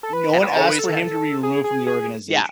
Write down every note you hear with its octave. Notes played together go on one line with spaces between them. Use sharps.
A4
B4
A4
B4
A4
G#4
G#4
G#4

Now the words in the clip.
No one asked for him to be removed from the organization.